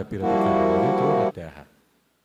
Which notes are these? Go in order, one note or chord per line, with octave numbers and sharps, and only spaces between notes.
F3 G3 A#3 E4 F#4